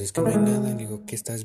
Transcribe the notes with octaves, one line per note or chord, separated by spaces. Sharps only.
E3
A3
G#3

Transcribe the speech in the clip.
es que no hay nada. Le digo, ¿qué estás